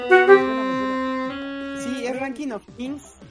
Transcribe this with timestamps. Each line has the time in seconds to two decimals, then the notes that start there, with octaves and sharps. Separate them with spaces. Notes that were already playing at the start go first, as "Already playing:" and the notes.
Already playing: B3
0.10 F#4
0.27 C4 G4
1.29 C#4